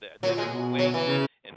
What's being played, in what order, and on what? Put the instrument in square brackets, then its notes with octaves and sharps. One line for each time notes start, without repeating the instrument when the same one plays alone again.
[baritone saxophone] A#2 [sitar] F#3
[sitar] G#3
[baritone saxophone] B2
[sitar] F#3
E3
[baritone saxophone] C#3